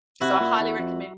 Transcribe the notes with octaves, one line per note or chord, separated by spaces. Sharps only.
C3 E4 F#4
A#2
E2
F2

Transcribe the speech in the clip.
So I highly recommend